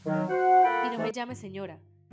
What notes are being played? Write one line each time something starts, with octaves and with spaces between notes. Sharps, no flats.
D#3 F#3
F#4 C5 F#5
A#3 F4 A4 F#5 G5 B5
C3 D#3 E3 A3 A4